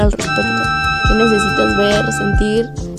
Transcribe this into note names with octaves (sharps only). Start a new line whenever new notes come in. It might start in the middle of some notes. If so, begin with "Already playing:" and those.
G5 E6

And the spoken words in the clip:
al respecto? ¿Qué necesitas ver, sentir